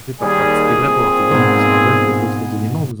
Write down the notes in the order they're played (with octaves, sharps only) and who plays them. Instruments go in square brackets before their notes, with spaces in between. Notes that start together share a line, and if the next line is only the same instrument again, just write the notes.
[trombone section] D#2 G3 [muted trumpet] G#4
[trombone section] A#2 F3 C4
[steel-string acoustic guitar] G#2 B2